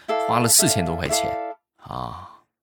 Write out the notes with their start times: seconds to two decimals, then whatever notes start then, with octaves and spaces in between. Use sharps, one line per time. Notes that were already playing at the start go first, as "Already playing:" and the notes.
0.08 E4 A4 D5 F5
0.59 E4 A4 D5 F5
1.09 E4 A4 D5 F5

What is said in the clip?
花了四千多块钱啊。